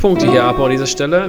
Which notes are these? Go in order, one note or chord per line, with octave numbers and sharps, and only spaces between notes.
E4
G3
F#4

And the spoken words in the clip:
Punkte hier ab an dieser Stelle